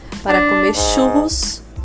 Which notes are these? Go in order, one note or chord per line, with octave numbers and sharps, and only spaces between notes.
D4
G#2